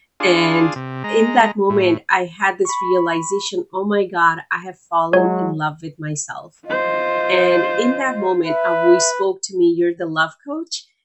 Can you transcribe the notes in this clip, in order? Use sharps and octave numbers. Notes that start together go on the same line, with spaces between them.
D4 F4 G#4
C3
G#3 A#5
A2
B5 C#6
F#3 G#3 C#5
F4 C5 D#5
B4 E5